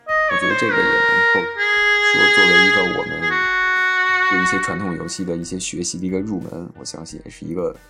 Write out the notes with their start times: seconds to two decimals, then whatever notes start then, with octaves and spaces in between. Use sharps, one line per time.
0.08 D#5
0.30 C#5
0.40 C#5
0.50 C5
0.72 A#4
1.58 G#4
3.22 G#4
3.31 F#4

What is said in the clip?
我觉得这个也能够说作为一个我们。对一些传统游戏的一些学习的一个入门，我相信也是一个